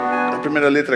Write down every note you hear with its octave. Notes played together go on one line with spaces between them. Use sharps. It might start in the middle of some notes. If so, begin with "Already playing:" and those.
Already playing: B3 D4 F#4
G#5